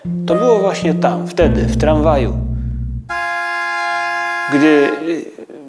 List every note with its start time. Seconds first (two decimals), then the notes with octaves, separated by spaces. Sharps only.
0.05 F3
0.30 D#5
0.82 F3
1.41 B1 A#2 D3 A3
3.09 F4 F5 G#5